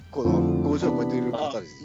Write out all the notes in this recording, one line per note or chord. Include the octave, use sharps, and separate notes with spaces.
F2 D3 F3 A3 E4
C3 E3 B3 D4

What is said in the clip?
構な、50は超えてるあ、方です。